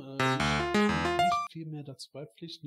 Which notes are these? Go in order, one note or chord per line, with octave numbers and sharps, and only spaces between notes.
C3
D2
F4
G#3
E2
F4
F5
D6